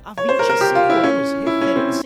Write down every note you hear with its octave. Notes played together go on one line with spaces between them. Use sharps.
C#5
C5
A#4
A#4
G4
F4
E4
C#4
E4
C#4
C4